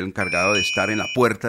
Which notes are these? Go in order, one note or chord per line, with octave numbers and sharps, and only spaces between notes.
D7
D#7
D#7
F#7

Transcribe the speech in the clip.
el encargado de estar en la puerta